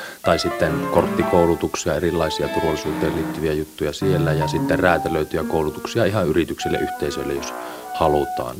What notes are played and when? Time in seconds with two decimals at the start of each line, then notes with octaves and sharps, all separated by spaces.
0.24 E5 F5
0.46 F4 D5
0.69 C#3 F3 D4
0.83 C5
0.95 A2 G3 E4
1.21 E5 G5 A5 C#6
1.94 A4
2.44 E4
2.85 F2 D#3
4.02 D3
4.41 A#5
4.57 C#3
4.87 G5
5.41 A#3
6.61 F#5
6.93 B3
7.33 B1
7.84 F#5